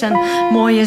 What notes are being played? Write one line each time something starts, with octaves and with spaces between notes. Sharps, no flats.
F4 F5 B5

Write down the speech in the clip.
en mooie